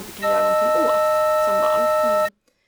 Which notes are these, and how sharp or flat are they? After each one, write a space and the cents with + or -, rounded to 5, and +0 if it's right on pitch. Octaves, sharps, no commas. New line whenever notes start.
D#5 -15 A5 +0 E6 -5